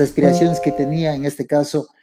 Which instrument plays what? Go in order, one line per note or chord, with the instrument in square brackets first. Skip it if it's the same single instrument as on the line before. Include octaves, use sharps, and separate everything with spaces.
[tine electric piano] F3 [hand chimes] G#4 C5 F5